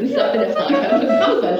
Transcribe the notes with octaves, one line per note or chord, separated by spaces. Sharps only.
E5
E5
D#5
C#5
E5
E5